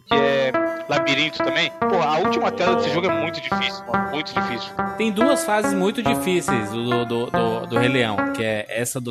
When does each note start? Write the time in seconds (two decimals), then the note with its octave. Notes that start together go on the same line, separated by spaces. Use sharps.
0.11 A#3
0.54 E4
0.97 E4
1.40 E4
1.82 A#3
2.25 A#3
2.67 A#3
3.09 E4
3.52 G3
3.94 G3
4.37 G3
4.79 G3
5.21 E4
5.64 C#4
6.06 C#3
6.48 G3
6.91 F4
7.34 F3
7.76 C#4
8.18 C#4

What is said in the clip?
Que é labirinto também. Porra, a última tela desse jogo é muito difícil, mano. Muito difícil. Tem duas fases muito difíceis do, do, do, do Rei Leão, que é essa do